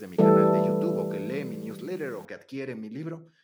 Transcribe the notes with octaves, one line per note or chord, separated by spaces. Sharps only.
E3 G3 A3 A4